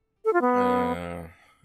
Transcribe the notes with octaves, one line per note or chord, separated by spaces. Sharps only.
A4
F4
B3